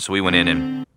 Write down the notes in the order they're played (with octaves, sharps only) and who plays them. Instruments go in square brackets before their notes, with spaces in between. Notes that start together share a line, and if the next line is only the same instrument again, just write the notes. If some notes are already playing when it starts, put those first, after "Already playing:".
[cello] D3 C4